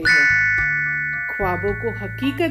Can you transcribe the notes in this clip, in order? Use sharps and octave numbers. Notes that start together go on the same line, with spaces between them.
F#6 A6 B6 C#7